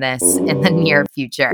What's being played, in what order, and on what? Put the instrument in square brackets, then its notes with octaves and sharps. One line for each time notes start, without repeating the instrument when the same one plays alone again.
[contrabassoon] F2
F#2
G2